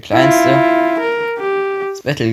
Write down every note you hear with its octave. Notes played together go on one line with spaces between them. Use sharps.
E4 F4
A#4
G4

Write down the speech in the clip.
Kleinste das Battle